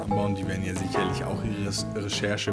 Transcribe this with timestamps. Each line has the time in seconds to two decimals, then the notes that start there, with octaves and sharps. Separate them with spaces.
0.11 B4 G#5
0.94 A#3 F4 F#4 G#4 E5 C#6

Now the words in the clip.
anbauen. Die werden ja sicherlich auch ihre Recherche